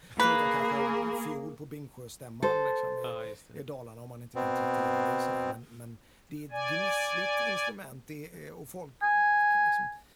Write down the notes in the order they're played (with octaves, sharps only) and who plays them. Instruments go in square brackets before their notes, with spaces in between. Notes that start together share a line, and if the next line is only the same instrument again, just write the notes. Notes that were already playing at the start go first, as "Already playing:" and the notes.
[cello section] A#3 G#4 [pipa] B4
[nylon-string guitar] A4 C5
[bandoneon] B2 B3 C4
[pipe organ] D5 G#5
[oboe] G#5